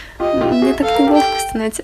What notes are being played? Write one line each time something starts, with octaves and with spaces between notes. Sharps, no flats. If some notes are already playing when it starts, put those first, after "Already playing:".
F4 G4 D#5
F4 G4
E5
F#4 G#4
A4 F5
A#4
G4 A4
G5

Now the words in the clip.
мне так неловко становится.